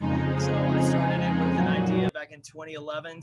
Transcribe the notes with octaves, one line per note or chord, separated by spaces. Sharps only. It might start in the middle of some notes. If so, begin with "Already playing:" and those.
Already playing: F2 C#3 F3 G#3 D#4
G#4
G#4
A#2 F#3 F#4